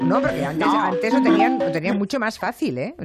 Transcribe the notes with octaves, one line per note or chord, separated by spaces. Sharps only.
C4
C#5
E5
D4
B4
C4
E4
G5
C#5